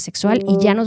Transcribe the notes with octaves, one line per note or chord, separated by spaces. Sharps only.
G3
G3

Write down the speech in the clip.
sexual y ya nos